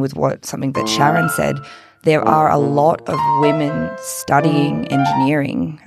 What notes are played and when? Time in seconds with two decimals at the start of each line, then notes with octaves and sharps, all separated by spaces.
0.75 A2 C6
0.99 F5
1.16 F6
1.23 E6
2.21 A2
2.57 A#2
3.13 C6
3.18 A#5
3.43 E5
3.68 C5
4.40 E3 D5
4.92 F5
4.99 G5
5.06 A5
5.13 A#5